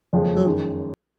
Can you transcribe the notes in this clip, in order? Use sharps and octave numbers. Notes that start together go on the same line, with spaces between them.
F#1 F2 F3 G#3 C#4
F#2 D#3 G#3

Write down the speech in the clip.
ame